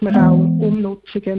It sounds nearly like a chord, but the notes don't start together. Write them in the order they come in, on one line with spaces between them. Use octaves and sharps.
G#3 B3 E3